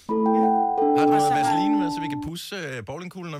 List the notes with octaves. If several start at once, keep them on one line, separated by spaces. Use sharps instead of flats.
A3 E4 A4 B5
G5
F#5
D4 A4 G5
G5
D4 A5